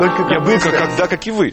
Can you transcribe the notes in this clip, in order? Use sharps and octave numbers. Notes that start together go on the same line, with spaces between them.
E3 F3 A3 D4 G4
A#5
D#3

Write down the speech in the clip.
Только я был как, когда, как и вы.